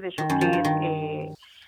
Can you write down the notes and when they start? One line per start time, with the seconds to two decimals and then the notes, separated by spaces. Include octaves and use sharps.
0.18 D#3
0.30 F#2
0.41 F3
0.53 G2
0.65 D#3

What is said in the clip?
de sufrir eh,